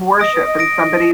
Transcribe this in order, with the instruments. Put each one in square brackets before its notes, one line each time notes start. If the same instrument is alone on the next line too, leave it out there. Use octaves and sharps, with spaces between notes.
[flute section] D#5 [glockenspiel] D#6 A#6 D7
[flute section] B4
D#5
[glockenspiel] D#6 A#6 D7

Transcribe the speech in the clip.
worship and somebody